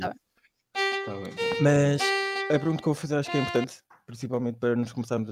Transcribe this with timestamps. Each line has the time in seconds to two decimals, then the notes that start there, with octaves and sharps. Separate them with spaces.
0.75 G4
1.37 A#4
2.00 G4
3.26 F4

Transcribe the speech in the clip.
tá bem. Tá bem, tá bem. Mas a pergunta que eu vou fazer acho que é importante, principalmente para nos começarmos a